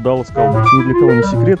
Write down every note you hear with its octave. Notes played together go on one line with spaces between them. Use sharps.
C#3
A2
D6
E4
F4
A#4
G3
A#2